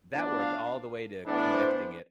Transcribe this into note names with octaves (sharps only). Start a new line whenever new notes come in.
A2 F3 B3 D4
F5
A2 E3 B3 D4
C5